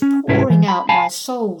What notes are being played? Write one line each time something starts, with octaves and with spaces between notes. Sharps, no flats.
C#4
C2 G#2 C#4 E4 B4
E3
B5
F5 G#5 A5 B5